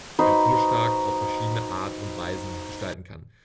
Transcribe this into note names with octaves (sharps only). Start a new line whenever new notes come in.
D#4 F#4 B4 C5